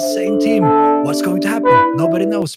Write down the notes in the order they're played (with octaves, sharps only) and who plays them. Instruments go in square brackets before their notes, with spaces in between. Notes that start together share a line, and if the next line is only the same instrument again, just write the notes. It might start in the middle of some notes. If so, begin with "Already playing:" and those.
Already playing: [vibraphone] D4 C5 E5
A4
D4
E5
[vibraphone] B3 [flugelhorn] A4
[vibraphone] D5
G4
D4
B3
D5
[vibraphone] E4 [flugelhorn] B4
[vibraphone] E4
E5
B4